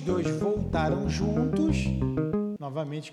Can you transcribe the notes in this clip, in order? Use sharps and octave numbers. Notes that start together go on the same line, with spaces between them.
G2
D#3
G#3
F1
D#2
C#3
D#2
D#2
D#3
G3
C2
C2
C3
D#3
G#3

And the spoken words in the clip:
dois voltaram juntos, novamente